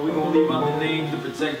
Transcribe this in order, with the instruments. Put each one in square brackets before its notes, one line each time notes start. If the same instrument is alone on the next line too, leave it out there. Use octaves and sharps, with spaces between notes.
[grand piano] F3 [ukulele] D5
[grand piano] D#3
F3
[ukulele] A#4
[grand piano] C3
[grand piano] D3 [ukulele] A4
[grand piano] D#3
[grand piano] D#3 [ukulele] F4
[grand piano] D3
[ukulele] F4
D4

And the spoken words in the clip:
we gonna leave out the names to protect